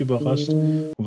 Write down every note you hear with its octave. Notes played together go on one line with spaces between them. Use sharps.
D3
D#3